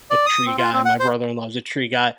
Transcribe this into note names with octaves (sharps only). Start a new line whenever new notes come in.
D5
D#6
C4
F4
C4
F#5
C5